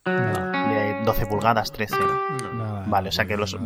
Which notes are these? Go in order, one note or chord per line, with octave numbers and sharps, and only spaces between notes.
F#3
C#4
G4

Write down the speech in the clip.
Nada. De 12 pulgadas, No, 13. no creo. No. Nada, Vale, o sea que no, los- nada.